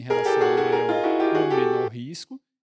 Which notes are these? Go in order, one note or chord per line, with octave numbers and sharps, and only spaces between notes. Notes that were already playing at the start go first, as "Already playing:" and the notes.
G#4 A#4
G4 A4
F#4 G#4
F#4 G#4
G#4 A#4
D#4 F4
E4 F#4
F4 G4
F#4 G#4
G4 A4